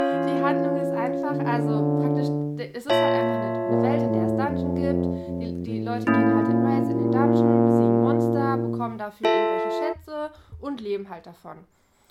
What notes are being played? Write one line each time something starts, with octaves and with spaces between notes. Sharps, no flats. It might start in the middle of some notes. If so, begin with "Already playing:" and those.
Already playing: C#4 F4 C#5 F5
E3
D3
A#2 F4 C#5 E5 A5
A#2
A2
F2
F2
A2
A2 A#3 C#4 E4
A#2
A#2
F4 A4 E5 A5